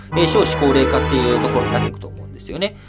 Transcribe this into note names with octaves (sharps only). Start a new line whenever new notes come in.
D#2 D#3 B4
A4
G#2 D#3 G#4
F#4